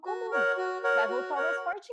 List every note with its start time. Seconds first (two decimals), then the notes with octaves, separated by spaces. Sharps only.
0.06 F#4
0.32 A#4 C#5 F#5
0.57 F#4
0.83 A#4 C#5 F#5
1.09 F#4
1.35 A#4 C#5 F#5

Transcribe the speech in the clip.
comum vai voltar o mais forte